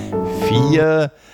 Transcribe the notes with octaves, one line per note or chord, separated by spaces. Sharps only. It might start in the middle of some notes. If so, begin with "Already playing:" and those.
Already playing: G#1
F#2 A4
G#1
A4
C#3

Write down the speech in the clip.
4.